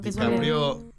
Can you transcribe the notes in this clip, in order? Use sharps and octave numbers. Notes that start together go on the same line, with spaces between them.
A#2
G2 A#3
A#2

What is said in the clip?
que eso le... DiCaprio,